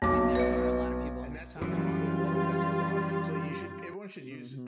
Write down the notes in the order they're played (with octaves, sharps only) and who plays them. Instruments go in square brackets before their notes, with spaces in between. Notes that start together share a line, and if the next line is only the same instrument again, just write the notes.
[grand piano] B1 [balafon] A#3 D6
[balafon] B4 D#5
[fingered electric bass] F#2 [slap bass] E3 [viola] G3 F4